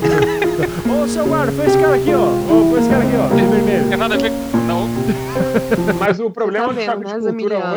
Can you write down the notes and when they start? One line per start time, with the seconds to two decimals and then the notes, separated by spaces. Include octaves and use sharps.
0.02 E3 G#4
0.44 F4
0.85 A#3
1.25 C#3
1.66 C3 G4
2.07 G#3 F4
2.49 E3 E4
2.77 A#3
2.89 C#2
3.03 C4
3.31 G3 A#3
3.71 G4
4.13 C#4
4.54 A#2
4.95 C3
5.35 C4
5.78 F3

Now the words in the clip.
tô- tô- Ô, seu guarda, foi esse cara aqui, ó. Ô, foi esse cara aqui, ó, de vermelho. Não tem nada a ver com isso, não. Mas o problema tá do vendo, choque né, de cultura Zamiliano?